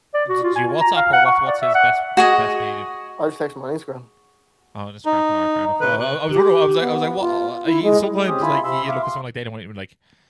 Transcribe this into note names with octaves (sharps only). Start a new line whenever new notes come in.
D5
F#4
F4
G#5
F4
A#5
F5
F#5
C#6
D5
E5
F#5
F#4 G#4 D#5
D#4
B4
F#6
G4
B3
F4
E4
G#3
C4 C#4 G4 G#4 D#6
E4 F4 G#5 B5
C3 B5 C6 E6
E5 F5 D6
C6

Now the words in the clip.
Do you WhatsApp or what's what's his best best medium? I just text him on Instagram. Oh, Instagram. All right, fair enough. Yeah. I, I was wondering. I was like, I was like, what? uh, you- Sometimes, like, you look at someone like Dana White and you're like,